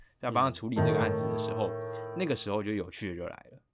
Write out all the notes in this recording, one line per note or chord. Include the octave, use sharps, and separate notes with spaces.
A2 D#3 A3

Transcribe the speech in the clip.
在帮他处理这个案子的时候，那个时候就有趣的就来了。